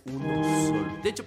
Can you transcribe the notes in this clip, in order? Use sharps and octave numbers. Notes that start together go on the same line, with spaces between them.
D#3 E3 G3 G#5 C6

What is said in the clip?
uno solo. De hecho,